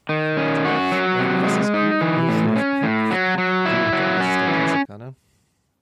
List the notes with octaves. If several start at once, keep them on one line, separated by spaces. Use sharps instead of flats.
D#3
C#4
F#4
F#3
C3
G#3
D#4
E3
A2
C#4
A2
F#3
F#3
E4
F#3
C#4
E3